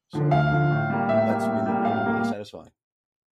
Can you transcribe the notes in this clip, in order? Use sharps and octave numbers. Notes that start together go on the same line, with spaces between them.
D3 F3
D2 F5
D3 F3
A2
G3 A#3
A2 E5
G3 A#3
A2
G3 A#3
A2 F5
G3 A#3